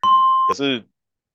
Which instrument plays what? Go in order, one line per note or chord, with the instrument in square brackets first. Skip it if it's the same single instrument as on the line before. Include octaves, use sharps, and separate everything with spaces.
[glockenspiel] C6